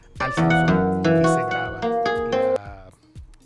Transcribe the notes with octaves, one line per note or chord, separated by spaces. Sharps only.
D5
E2
F#5
F#2
E3
F#4
F#5
A#3
G#4
C4